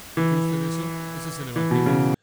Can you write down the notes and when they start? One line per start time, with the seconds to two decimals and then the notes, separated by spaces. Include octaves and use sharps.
0.17 E3
1.56 E3
1.71 B2
1.86 C#3